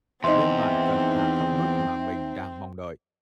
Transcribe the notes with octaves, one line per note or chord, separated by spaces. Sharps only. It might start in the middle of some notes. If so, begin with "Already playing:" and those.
E2 C4 D#4 C5 D#5 E5 C6